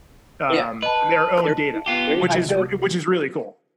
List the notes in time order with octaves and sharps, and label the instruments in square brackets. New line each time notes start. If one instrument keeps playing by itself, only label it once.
[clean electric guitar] B4 [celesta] D#5 A5
[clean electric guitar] B3 F4 G4
C2